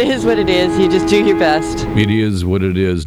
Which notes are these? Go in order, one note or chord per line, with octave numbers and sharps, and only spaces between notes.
E4 G#4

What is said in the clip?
is what it is. You just do your best. It is what it is.